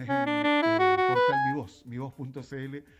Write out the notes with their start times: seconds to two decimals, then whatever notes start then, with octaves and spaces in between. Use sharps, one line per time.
0.09 C#4
0.26 D4
0.43 D4
0.62 E4
0.79 F#4
0.97 F#4
1.15 B4
1.32 G#5